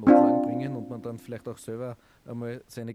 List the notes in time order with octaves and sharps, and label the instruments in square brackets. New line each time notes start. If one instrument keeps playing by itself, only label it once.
[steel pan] C4 D4 F4